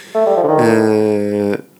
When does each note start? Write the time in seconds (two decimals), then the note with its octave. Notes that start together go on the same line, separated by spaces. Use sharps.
0.15 A3
0.26 G3
0.37 F3
0.43 D3
0.48 D#3